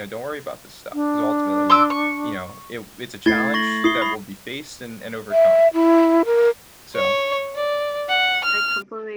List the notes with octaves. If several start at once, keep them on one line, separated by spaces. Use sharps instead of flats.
D4
C6 D6 E6
C#6
A3 E4 G#6 A6 C7 G7
C#6 A#6 F#7
E4 D#6 C7 G7
B5 C7
E5
E4
A#4
C#5
D5
F#5
F6